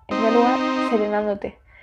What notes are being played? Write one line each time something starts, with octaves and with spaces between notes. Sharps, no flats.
C4 D#4